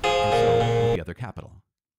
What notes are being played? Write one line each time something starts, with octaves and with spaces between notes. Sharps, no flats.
F3 G#4
A#2
A#2